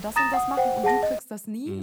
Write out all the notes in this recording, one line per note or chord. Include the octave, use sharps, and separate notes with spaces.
A#5 D#6 A6 A#6 E7
F#5 D#6
C5 F#5 G5
G#4 F#5 A5 A#6
D#5